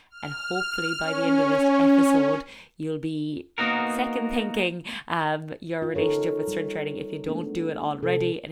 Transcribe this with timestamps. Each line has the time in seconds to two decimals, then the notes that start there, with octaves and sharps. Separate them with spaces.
0.10 F6
0.99 C#4
3.58 A#3 B3 D#4 F#4 A#4
5.82 F4
5.95 D#4 F4 A4 A#4 C#5
6.48 G3
7.27 G#3 A3 B3 D4
8.02 C3 A4